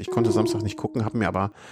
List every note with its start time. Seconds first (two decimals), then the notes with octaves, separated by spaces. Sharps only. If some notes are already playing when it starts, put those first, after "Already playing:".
0.08 F#4
0.17 F4
0.25 E4
0.33 D#4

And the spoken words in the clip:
Ich konnte Samstag nicht gucken, habe mir aber